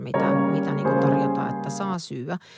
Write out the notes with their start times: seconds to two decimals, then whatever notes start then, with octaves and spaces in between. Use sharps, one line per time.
0.14 C#3 G3 A#3 A#4 C#5
0.85 C#3 G3 A#3 G#4 C5